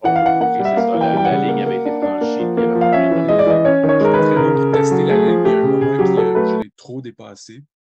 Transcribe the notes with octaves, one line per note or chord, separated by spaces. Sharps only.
E3 F#5
F5
E3 F#5
A#3 F#5
G3
E5
A#3 F5
E3
G5
G3 G5
F#5
C#3
A#3
A#3
D4
D4
A#3
F3
A#3
F3
F5
C#4 E5
E3
G#3 D#5
D5
E3 D#5
C#4 C#5
D#3
C#5
G#3 A#4
B4
D#3
C#3 A#4
C#3
C#3 A4
F#3
A3 G#4
F3
A3 G4
C#3
C#3 G#4
F#3 G4
F#3 A4
A3 B4